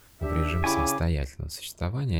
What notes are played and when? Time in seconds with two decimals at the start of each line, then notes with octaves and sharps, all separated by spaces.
0.22 D4 G4 E5
0.64 C#3 E4 G5 G#5 B5 D6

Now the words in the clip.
в режим самостоятельного существования.